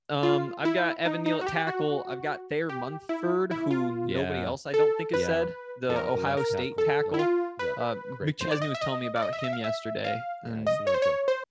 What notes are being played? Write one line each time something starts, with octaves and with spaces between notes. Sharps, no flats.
F4
E4
D#4
D#4
F#4
G4
F#4
G4
E4
E4
F4
A4
B4
A4
A#4
A#4
A4
E4
F4
B4
C5
D5
D#5
E5
D#5
D5
D#5
E5
D#5
E5
F5
E5
F5
D#5
C#5
C5
C#5
C5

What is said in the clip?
Um, I've got Evan Neal at tackle. I've got Thayer Munford, who nobody Yeah. else I don't think has Yeah. said. The Yeah, Ohio left State tackle. Yep. tackle. Yeah, Uh, Great pick. McChesney was telling me about him yesterday. yeah, and- it's no joke.